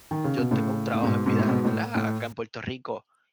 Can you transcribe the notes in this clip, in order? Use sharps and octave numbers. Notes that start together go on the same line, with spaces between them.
D#3
C#3
B2
A2 C#3
A2
G#2 B2
G#2 B2
A2
G#2 B2
A2
A2